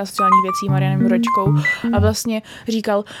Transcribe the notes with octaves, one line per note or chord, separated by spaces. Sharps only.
D#6
C6
D6
C#3
A#3
C6
D3
B6
A#3
F#2